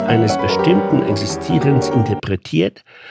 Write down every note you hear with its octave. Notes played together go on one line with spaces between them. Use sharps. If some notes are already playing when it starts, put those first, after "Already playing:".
Already playing: G2 A#3 C#4 E5
E3 F#5
C#4 F#5
B4
F#2 A#4
G4
G3
E3
C#4
E2
A#3 F#4
G4
D3 A#4
C#5
A#3 G5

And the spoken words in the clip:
eines bestimmten Existierens interpretiert,